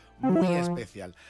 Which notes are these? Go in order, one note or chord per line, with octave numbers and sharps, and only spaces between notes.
C4
F#3
E4
F#3
F3